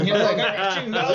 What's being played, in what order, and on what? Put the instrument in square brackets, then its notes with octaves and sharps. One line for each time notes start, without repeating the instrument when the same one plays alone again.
[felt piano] D#5